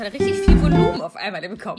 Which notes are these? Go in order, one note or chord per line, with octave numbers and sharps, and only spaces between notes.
G4
E3
F4 A4